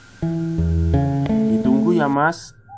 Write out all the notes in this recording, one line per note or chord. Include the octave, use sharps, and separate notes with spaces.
E3
E2
C#3
A3
A3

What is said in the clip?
Ditunggu ya mas